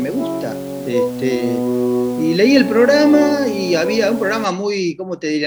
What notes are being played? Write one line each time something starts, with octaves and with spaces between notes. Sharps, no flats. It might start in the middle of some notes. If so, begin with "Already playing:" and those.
Already playing: C#3 F#3 C#4
E4
B2 B3 B4
E4
F#4
B2 A3 C#4
F#4
C#3 A3 C#4 B4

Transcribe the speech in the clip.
me gusta. Este, y leí el programa y había un programa muy, ¿cómo te diría?